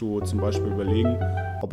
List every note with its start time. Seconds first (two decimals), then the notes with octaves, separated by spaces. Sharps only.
0.21 F#2 F#4
0.38 G4
0.55 E3 G4
0.71 G4
0.87 F#2 A4
1.05 E5
1.21 F#2 F#5
1.37 G5